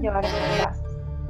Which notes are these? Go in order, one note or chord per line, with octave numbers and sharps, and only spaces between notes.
D3 F#3
F3 G#3
D3 F#3
F3 G#3